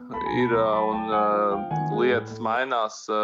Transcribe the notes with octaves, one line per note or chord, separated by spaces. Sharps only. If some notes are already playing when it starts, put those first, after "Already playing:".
Already playing: B3
A3 A5 B5
G#5 A#5
B2
A5 B5
F#3 A#5 C6
F#3 A5 B5
A3 G5 A5
F#3 F#5 G#5
F3
F3 F5 G5
D#3 F#5 G#5
G#3
A2
A3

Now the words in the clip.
ir un lietas mainās